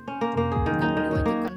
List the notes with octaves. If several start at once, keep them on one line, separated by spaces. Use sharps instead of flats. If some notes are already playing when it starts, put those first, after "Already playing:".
C#4
A#3
A#3
G#4
D#3
D#4
D#3
D#3
A#3